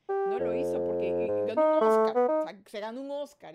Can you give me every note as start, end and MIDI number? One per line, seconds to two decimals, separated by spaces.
0.09 0.39 67
0.39 1.27 41
1.28 1.46 44
1.57 1.79 63
1.81 2.07 57
2.15 2.24 59
2.28 2.42 63